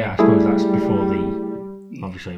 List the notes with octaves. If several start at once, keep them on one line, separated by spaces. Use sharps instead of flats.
G3 A3 E4 G#4